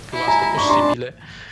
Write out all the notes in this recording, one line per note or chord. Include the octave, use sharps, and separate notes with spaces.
E4
G#5 A#5
D4 B5 C#6
A#5 C6